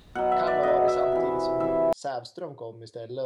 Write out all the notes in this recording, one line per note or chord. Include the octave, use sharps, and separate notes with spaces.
B2 F#3 F#5
E5
D5
B2 F#3 D#5
E5
C3 E3
C3 E3 E5